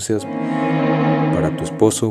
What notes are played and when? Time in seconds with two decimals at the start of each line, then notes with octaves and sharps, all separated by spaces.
0.18 D#3 E3 A#3 C4 C#4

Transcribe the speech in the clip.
seas para tu esposo